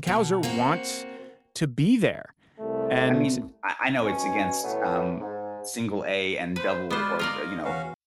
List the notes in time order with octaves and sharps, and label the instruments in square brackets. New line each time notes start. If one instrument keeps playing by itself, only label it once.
[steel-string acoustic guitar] B2
A#3 C4 F#4
[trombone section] C2 A3
[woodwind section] B2 F#3 C#4
A2 E3 F#3 B3
G#2
[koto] B4 [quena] C5
[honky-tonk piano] G#3 F#4 [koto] B3 C5 [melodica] B4 D5 [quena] F6
[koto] F4 A#4 D5 [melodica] D#5
[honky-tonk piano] E2 B4 [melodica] C#4 F#4 F5